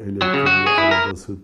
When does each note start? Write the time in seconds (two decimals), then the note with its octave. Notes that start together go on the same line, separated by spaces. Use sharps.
0.22 F#3
0.34 C#3
0.46 F#4
0.66 G#4
0.78 E4
0.91 A#4